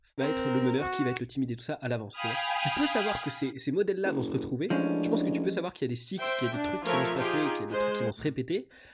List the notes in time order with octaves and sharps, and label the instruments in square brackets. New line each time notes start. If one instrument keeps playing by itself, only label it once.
[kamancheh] C4 A#4
F#4
[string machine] F5 G5 G#5 B5 D#6 F6
[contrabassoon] F#1
[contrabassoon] A1 [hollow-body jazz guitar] F3 G#3 C#4 [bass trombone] D4
[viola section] C5 E5 G5
D4
F3 A3 F4 A#4 C#5 E5
D#4 F4 G4 G#4
G#3 C5